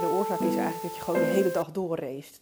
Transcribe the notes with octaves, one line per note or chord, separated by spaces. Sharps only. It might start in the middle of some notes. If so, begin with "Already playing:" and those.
Already playing: A4
G3 B3 E4 B4
A3 C4 F4 B4 C5 D5